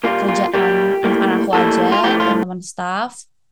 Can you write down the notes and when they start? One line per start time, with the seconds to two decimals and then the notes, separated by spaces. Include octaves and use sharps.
0.04 A#2 G3 A#3 F4
0.29 F4
0.54 A#2 G3 A#3 G4
1.04 A2 G3 A#3
1.53 A2 G3 A#3 A4
1.92 F4
2.04 A2 F3 A3 G4
2.20 F4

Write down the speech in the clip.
kerjaan anak-anakku aja teman-teman staff.